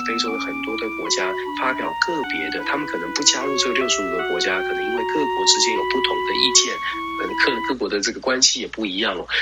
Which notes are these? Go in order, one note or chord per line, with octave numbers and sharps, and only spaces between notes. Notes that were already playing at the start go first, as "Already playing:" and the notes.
Already playing: B3 E6
C#4 D6
E4
F#4 B5
D4 B5
A#5
D4 F#5
E4 B4
E4
F#4 C#5
G4 E5
F#4 F#5
G5
A#5
B5
C#6
E4
B5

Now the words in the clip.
非洲的很多的国家发表个别的，他们可能不加入这六十五个国家，可能因为各国之间有不同的意见，嗯，各各国的这个关系也不一样哦。